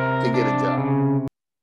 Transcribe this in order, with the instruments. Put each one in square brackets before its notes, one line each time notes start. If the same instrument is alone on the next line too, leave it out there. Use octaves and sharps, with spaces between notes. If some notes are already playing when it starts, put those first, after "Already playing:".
Already playing: [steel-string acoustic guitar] C3 [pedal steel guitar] A#4
[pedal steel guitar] D4
C#3